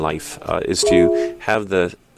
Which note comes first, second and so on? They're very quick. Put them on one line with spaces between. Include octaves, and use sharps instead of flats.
G#4 E5 F4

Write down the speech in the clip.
life, uh, is to have the